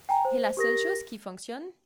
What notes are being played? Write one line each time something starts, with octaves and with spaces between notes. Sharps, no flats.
G5 G#5 A#5
C5
G4 A#4 A#6